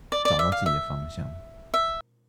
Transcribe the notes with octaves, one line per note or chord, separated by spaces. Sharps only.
D5
D5
E5
F5
E5
E5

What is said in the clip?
找到自己的方向。